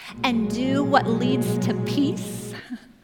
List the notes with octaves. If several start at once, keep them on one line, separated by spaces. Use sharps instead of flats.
B1 A#2 F#3 G#3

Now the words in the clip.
and do what leads to peace,